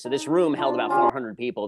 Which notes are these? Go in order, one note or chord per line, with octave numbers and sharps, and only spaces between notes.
D#4
D4 F4
C#4 F4 G4 G#4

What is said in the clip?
So this room held about 400 people.